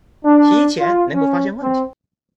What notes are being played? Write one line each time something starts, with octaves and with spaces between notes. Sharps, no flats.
D4
F4
C#4
C4